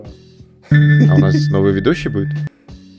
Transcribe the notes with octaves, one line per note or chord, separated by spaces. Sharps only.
D3 A6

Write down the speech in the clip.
вас. А у нас новый ведущий будет?